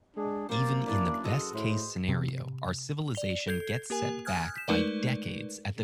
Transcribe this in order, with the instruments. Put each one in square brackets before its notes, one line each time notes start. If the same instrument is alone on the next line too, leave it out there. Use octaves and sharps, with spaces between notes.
[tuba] G#3 [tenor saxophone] D4 [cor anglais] G#4
[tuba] F#2 [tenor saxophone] A#3 [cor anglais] G4 [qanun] C5 D5
[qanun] D4 E4 B4 [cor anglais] D5
[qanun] G#3 F#4 D#5 [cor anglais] A4
[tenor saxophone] A2 [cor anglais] C5
[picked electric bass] C3
[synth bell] D5 F7 G7
A4 G6 G#6 C7
A#3 G4 A#4 G#5
G#5 D#6 F6 F#6 G#6
G6 B6 E7
G#3 A3 D#4 A#4 B4 D5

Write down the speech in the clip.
Even in the best case scenario, our civilization gets set back by decades at the